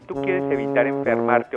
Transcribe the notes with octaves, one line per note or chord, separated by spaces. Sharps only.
C#3
A#2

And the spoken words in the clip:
tú quieres evitar enfermarte